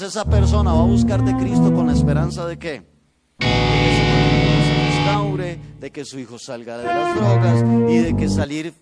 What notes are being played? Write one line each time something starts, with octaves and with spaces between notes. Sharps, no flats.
D#2 A#2
A#1 A#2 A#3
A#1 C4
E3 B3
D2
A1 D2 B2 D3 F#4 G#4
F4
A#2
A#3
G1